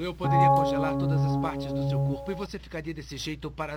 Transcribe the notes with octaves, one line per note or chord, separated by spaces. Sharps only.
C#3 C#4 G#5